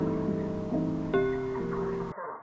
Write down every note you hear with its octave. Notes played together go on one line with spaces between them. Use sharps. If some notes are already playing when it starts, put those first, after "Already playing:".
Already playing: G2 E3 A3 C4 D#4
G2
E3 A3 C4 D#4
C3 G4
F3 A#3